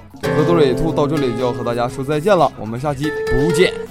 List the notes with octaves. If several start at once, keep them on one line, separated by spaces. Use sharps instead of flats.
C3 E3 A3 D4 G4
G#4
A4
A4
A#4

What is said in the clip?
对，喝多了也吐，到这里就要和大家说再见了，我们下期不见